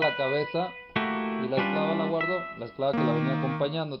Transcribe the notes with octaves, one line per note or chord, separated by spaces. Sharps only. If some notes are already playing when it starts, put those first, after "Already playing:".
B4
A3 A#3 E4 F#4 G4
G3 C#4 D4 F4 B4
E5
D#3 A#3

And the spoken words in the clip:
la cabeza y la esclava la guardó, la esclava que la venía acompañando,